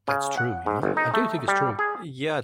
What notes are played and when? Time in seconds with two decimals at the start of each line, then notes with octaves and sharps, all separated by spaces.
0.08 C#3
0.37 F#5
0.66 G#2
0.83 G1
0.97 D#4
1.14 A3
1.48 G3
1.79 G#4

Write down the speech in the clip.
that's true, you know. I do think it's true. Yeah,